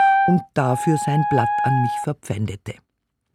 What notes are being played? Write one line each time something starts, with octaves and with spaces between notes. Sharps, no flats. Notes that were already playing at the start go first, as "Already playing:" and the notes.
Already playing: G5
G#5